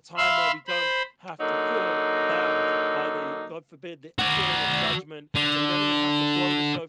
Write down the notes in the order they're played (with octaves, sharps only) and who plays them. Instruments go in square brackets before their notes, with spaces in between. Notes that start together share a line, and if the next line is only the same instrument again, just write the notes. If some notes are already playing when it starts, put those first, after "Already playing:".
[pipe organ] E5 F5 B5 C6 E6
C5 B5
[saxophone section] D3 F#3 A#3 D#4
[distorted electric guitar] F#4 D5
D3